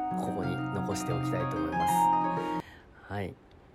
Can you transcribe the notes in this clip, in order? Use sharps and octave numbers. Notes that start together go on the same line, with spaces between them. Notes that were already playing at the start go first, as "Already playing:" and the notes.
Already playing: C4 D#4 F#5
F#3
C4
C3 F5
D#4
F#3
C4 F5
D#5
C3 F5
D#4
C4 C#5 D#5
D#4 C5
F3 G#5
C6
F3 A#5
C4
D#5
D#4 C#5
F3 A#4